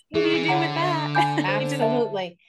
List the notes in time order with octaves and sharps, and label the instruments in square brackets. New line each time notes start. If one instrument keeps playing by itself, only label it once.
[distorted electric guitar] E3 [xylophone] G#4
[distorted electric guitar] D#3
E3
[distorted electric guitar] D3 [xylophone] C#5 F#5 A#5
[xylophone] E5
G#5 B5 D6 G6
C5
E5 A5